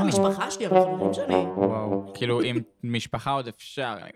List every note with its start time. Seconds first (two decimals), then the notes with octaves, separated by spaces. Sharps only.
0.13 G3
0.71 F#3
1.00 G2
1.29 F#2
1.57 G2
1.87 G2